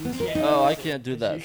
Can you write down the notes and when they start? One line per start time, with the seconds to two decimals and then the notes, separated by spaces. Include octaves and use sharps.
0.05 B3
0.12 C4
0.20 A#4
0.28 D#5
0.35 D#4